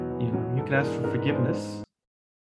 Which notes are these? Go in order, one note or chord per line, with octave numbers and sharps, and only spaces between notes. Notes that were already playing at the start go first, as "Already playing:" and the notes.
Already playing: E2 B2 F#3
E2
B2 F#3
G#2 A4
A#4
E3 G#3 B3 D4
G#2 A#4
B4
E3 G#3 B3 D4
C5
G#2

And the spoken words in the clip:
you know you can ask for forgiveness.